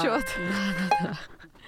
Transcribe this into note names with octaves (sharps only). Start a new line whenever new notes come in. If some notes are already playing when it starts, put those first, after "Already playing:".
C5
G#5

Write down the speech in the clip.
счет. Да, да, да.